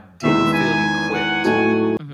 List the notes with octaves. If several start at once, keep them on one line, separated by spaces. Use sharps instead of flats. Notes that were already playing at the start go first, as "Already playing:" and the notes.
E2 D#3 G#3 B3 E5
G#5
F#5
A2 F#3 A3 D#4 A4 G#5